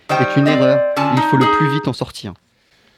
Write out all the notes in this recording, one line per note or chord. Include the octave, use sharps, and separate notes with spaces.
D#3 G3 C5 G5
C4 D5 D#5
D3 C#4 F4 A5
D#4
D#4 G#4